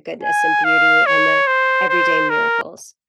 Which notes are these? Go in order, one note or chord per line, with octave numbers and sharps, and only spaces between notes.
G#5
F5
C#5
C5
C5
A#4